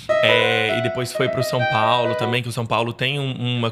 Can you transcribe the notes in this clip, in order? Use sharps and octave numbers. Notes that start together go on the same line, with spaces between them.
D#5 E5
B4
C5 F#5
E5
D#5
E5
D#5
D#5 G5
D#5
B4 D#5
F#4